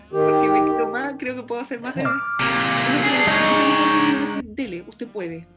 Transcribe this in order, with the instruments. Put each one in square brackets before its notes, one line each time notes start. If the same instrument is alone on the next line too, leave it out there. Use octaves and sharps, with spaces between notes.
[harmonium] D#3 G4
[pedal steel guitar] D6 F6
[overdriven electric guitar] C3 A#3
D4 G#4
[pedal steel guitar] G#3 D4 [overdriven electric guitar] D#4 C#5